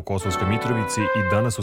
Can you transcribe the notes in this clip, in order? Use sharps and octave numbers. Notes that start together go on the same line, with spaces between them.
G2 D3 F#3 A3 C4 A4
B4
C5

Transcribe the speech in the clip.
Kosovskoj Mitrovici i danas su